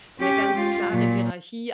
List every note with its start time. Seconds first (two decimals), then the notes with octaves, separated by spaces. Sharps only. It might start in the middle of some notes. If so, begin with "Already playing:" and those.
0.19 C#4 G4
0.53 G#3 F4
0.89 A#2 F#3